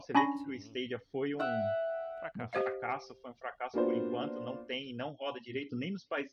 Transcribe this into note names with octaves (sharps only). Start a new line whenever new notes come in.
C#4 D4 G#5 B5 C#6 A#6
E5 F#5 G5
G4 C5 D#5 F5
A#3 B3 D4 F4 F#4 C5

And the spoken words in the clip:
Você vê que Sim. o Stadia foi um, Fracasso. Um fracasso, foi um fracasso por enquanto, não tem, não roda direito, nem nos países